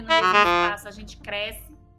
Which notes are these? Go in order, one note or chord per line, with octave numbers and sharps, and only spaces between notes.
E4
F#3
G#3
F3